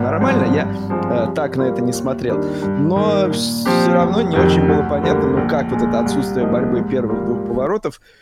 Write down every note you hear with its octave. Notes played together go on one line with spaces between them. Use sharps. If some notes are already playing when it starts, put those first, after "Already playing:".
Already playing: G#1
G2 F3 C4
G2
F3 G#3 C4 F4
C3
G3 A#3 F4
D#2
D#3 G3 D4
G2
D#3 A#3
A#2
F3 C4 G4
F1
F2 C3 D#3
D2
D3 G3 A#3
A#1
A#2 G#3
C2
A#2 F3 A#3 D#4
G#2
G3 A#3 F4 A#4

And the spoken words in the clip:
нормально. Я э, так на это не смотрел. Но все равно не очень было понятно, ну как вот это отсутствие борьбы первых двух поворотов,